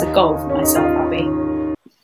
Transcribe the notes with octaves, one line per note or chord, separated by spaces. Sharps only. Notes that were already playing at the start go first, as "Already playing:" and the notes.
Already playing: D#2 D#4
D#3
C#4
D#4
D#2 F4
D#3